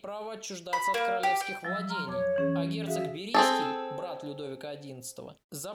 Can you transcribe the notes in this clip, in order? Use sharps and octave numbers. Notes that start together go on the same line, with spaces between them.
B5
A#3
G4
G5
F3 F#3 E5 E6
A#5 C6 F6
F2 C#5 D6
E3 C#4 G#4
F#4 G#4 E5 F5
C4 G#4 A4